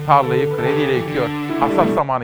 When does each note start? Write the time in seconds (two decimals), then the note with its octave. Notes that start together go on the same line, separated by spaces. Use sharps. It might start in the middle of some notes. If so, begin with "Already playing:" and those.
Already playing: D3
0.23 A4
0.51 B4
0.58 A4
0.66 C#3 G4
0.96 E3
1.07 D3
1.49 E4
1.59 A3
1.69 G3
1.79 A3
1.82 B2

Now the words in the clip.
tarlayı krediyle ekiyor. Hasat zamanı